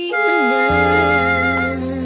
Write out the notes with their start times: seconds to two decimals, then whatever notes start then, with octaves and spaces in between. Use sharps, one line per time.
0.14 G#4 F5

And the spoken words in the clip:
มันนาน